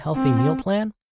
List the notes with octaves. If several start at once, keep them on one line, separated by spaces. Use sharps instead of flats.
C4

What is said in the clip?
healthy meal plan